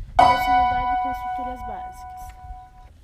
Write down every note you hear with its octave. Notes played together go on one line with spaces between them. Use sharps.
F#5 B5